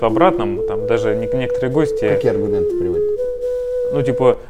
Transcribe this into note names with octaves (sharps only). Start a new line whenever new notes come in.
E4
F4
A4
B4
B4
A4
B4
A4
G#4
F4
G#4
B4
B4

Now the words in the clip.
в обратном, там даже не- некоторые гости, Какие аргументы приводят? ну типа,